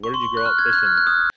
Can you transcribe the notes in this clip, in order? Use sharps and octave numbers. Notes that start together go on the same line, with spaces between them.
C#6
C6
C#6
F#6
F6
G#6
F#6
F6
F#6
D#6